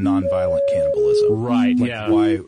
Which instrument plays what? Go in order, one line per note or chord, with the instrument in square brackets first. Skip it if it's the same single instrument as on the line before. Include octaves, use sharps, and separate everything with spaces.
[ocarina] C#4
C#5
G#4
B3
E4